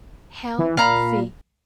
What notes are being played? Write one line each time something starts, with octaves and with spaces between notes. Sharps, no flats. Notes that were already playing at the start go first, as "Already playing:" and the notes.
E3
A#2 F5 A#5 B5